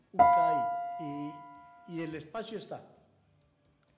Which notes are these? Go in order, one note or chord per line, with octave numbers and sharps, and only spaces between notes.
F5 B5